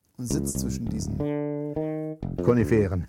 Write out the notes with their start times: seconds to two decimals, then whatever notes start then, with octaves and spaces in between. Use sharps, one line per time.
0.31 C#2
0.55 C2
0.87 D1
1.20 D3
1.76 D#3
2.23 F1
2.38 F2
2.60 D2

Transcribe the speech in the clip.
und sitzt zwischen diesen Koniferen.